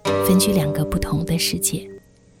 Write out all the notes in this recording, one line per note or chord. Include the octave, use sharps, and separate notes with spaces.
G2 G3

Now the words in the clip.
分居两个不同的世界，